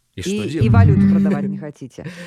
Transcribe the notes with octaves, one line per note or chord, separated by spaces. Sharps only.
A#2
G2
D3
G3